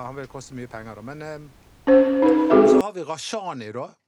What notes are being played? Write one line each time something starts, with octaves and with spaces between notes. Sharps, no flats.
C#4 C5
D#4 B4
G#3 C4 F#4 G#4 A4 E5